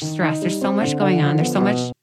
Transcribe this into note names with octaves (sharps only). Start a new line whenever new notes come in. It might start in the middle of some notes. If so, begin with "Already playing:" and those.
D#3
D#4
G3
C4
D3
D3
F3
B3
B2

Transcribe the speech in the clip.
stress, there's so much going on, there's so much